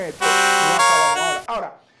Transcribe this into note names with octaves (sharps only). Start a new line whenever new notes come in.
G3 C4 F#4
A#4 C#5 F5
F#4